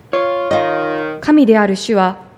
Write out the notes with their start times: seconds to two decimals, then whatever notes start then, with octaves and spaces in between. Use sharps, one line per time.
0.13 F4 C#5
0.51 D#3 F4 D#5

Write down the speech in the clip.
神である主は